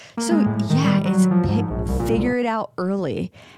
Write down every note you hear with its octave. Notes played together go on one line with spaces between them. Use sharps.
A#3
G#3
A2
D#3
G3
F#3
F3
G#2
A#1
C2
A#2
C2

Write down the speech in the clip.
So yeah, it's p- figure it out early